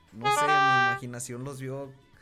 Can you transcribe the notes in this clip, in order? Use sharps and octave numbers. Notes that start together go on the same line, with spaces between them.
G#4
D4
G4